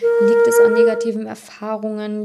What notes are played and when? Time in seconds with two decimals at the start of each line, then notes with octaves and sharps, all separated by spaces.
0.02 A#4